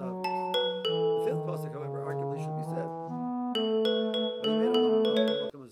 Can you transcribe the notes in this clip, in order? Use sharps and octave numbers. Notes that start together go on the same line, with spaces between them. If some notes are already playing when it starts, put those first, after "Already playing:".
Already playing: F#3
A5
B4
E3 A4
D#3
C#3
C#3
D#3
E3
B3
A3 A4
B4
B4
A3 A4
B3
A4
A3
B4
A3 C#5
B4